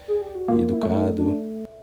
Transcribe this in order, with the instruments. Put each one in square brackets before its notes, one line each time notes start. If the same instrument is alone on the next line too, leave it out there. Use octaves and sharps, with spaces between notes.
[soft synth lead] G#4
G4
F#4
[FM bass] A#3 [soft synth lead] F4
[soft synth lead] E4
[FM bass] A3
[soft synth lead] D#4
D4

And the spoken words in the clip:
educado